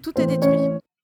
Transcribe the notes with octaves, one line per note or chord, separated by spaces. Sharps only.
A2 E3 C4 C5
C#4 C#5